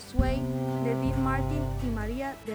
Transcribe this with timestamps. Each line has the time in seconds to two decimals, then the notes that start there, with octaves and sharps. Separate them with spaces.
0.19 C3 B3
1.05 G1